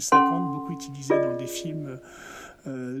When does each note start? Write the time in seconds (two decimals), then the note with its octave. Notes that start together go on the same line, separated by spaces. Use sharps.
0.12 C#4 A4 F#5 C6
1.10 F4 G#4 D5 D#5